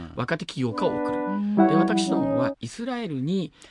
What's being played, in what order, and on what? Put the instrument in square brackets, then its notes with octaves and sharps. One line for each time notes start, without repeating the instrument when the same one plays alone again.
[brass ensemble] B3 D4 B4
[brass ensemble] B1 C#5 [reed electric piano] G3 E4 F#5
[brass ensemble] C#4 D#4